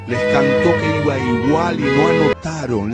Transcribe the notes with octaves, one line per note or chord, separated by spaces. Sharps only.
G#2 D#3 G#3 B4 D#5
A#4 D5
F#4 A#4
B2 G#3
G#4 B4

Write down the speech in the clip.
Les cantó que iba igual y no anotaron.